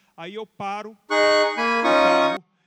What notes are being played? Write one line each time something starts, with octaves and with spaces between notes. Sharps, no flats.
D#4 G#4 C#6 F#6
A#3 G#5 B5
C#4 D#4 F4 C#6 D#6